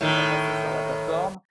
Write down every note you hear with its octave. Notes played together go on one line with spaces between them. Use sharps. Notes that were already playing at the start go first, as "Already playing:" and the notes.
A2 D#3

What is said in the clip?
qui va passer sur la plateforme.